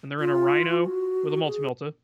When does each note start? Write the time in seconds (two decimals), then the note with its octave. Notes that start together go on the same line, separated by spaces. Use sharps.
0.20 F4
0.82 F#4
1.46 G#4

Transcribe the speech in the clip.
and they're in a Rhino with a multi melta.